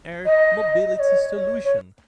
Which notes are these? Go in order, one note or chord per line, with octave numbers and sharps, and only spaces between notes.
D#5
D#5
C#5
D#5
C#5
C#5